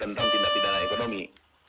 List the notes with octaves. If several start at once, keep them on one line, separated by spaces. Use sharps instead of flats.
D5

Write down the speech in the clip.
tentang tindak pidana ekonomi.